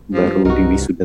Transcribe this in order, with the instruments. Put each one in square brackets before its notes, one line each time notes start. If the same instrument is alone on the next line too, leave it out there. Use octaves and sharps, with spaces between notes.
[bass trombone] G2 [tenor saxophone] F3
[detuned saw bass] C2 [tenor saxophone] D#4 [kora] F#4 A#4